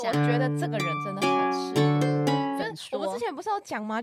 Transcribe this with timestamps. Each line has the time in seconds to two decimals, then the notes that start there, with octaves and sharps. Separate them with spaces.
0.13 D3
0.80 D6
1.22 F#3 C#4 G#5 D6
1.76 D3 A4 C#6
2.01 C5
2.27 C#4 B5